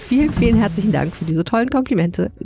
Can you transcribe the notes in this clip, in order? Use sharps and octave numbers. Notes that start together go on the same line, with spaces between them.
A#3
D#3
F3
E4
E3